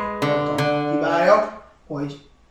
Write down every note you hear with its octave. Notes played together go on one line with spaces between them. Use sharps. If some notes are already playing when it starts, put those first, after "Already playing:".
Already playing: G#3 B4
D3
D3